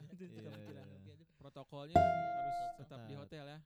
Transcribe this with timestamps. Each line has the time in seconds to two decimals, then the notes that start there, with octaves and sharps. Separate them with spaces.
1.96 F5